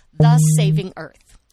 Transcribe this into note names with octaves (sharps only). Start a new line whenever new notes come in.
D#3